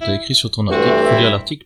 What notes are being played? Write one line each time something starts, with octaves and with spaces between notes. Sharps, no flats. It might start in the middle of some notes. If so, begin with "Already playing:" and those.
Already playing: E4
G2 E3 A3 C4 F#4
E4